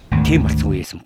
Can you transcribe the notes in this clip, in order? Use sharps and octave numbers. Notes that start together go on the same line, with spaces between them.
G#1 D2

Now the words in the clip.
тийм болсон үеэс юм.